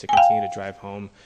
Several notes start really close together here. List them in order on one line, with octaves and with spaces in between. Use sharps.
G#5 G5 F5